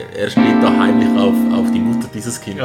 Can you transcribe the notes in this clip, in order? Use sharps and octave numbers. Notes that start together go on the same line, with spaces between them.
A#3 C4 D4 E4 G4 A4